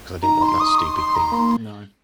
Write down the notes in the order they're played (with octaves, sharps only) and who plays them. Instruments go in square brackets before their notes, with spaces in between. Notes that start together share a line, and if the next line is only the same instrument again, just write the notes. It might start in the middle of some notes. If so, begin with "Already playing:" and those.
[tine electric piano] D#4 [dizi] A#5
[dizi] C6
D#6
C6
C6
A#5
[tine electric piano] A#3 [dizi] C6